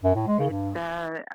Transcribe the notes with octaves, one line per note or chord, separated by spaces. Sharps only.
F#2
A2
G#3
C#3
G2